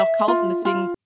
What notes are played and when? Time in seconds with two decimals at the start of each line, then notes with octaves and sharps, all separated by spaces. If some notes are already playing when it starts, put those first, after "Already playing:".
Already playing: E5
0.28 F4
0.65 F4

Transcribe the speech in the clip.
auch kaufen. Deswegen